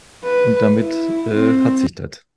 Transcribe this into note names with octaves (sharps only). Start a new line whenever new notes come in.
B4
E4
C4